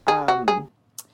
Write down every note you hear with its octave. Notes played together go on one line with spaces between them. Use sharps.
G#4
F#4
G#4